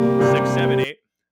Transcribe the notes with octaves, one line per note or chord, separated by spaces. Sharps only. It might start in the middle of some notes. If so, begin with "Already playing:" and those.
Already playing: C3 G3 A#3
C3 G3 A#3